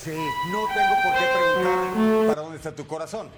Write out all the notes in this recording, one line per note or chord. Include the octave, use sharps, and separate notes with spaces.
B5
G5
C5
F#3
A3